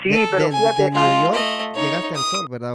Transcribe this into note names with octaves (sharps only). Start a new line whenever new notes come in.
A4
G#5
G#3 F4
A3 D#5
D#4 C#5
D#6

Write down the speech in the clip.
sí, pero de, New York llegaste al sol, ¿verdad?